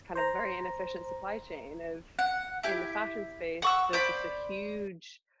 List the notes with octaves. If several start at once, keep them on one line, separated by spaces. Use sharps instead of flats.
C5 A#5
F#5
E4 G4
F#5 C#6 E6
C5 D5 B5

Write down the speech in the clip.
kind of a very inefficient supply chain of in the fashion space, there's just a huge